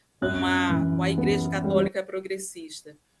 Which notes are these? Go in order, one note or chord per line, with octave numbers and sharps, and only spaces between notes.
F#2 F#6
E3
B3
G3